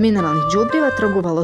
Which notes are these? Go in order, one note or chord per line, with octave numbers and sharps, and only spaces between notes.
D5
C5